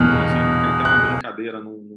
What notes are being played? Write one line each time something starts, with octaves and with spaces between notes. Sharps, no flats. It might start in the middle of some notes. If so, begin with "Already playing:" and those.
Already playing: E2 B2 F6 F#6
F#6